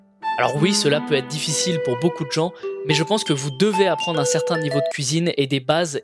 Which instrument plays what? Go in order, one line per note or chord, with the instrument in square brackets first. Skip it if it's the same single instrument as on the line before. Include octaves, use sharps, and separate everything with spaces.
[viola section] A5
G#3
B3
[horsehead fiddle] B4
[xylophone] G4
A5
G7
A5
F7
B4
A6
E5